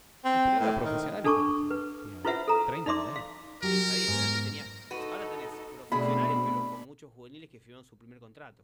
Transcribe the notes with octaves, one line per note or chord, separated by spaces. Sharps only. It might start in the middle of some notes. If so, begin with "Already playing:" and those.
C4
A2
D#3
D4 A4 A5 C#6 D6
B4
E4 F4 B4 C5 E5 F#5
A4 A#5
D#4 D5 E5 C6 D6
F5
F#3 G4 A#4
G#2 B3
D#4 F#4 A4 B4
B2 A3 C4 D4 G#4 B5